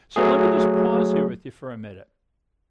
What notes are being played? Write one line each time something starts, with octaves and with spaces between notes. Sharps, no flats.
F#3 A3 G#4